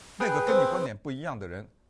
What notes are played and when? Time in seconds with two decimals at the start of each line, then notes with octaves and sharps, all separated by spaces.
0.20 G#4 B4 G5
0.48 C4